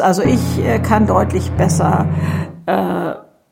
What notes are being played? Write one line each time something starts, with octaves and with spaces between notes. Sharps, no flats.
F2 B2 F3 C#4
F#2 D3 E3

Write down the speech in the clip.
Also ich äh, kann deutlich besser äh,